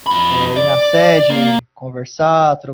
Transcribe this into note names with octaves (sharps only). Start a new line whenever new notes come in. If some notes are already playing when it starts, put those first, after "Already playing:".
F2 B5
D5
A#3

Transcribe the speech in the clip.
é, ir na sede, conversar,